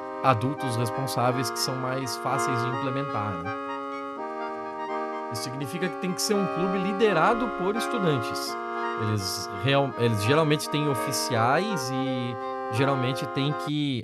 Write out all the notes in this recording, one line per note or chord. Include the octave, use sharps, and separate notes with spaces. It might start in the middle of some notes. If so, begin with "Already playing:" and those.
Already playing: C4 D#4 G4
G5
C4 D#4 G4 G5
G#5
A#3 F4 G#4 G#5
A#5
G#5
A#3 F4 G#4 A#5
C6
C#4 G#4 A#5
G#5
C#4 G#4 G5
A#5
C#6
A#3 D#4 G4
F5
G#5
A#5
A#3 D#4 G4 C6
C6
C#6
C#4 G4
C#6
C6
C#4 G4 D#5
C#4 F4 G#4
C#4 F4 G#4 G5
A#3 F4 G#4 C6
G#5
A#5
A#3 F4 G#4 C6
C6
A#3 D#4 G#4 G#5
G5
A#3 D#4 G#4
C#5
C4 G4 C5
A#4
C4 G4 C5
C5
C4 F4 G#4 A#4
C5
C4 F4 G#4 C5